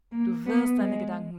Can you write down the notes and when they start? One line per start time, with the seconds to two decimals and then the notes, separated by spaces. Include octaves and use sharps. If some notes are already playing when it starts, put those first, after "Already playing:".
0.12 A#3
0.46 B3
0.81 G#3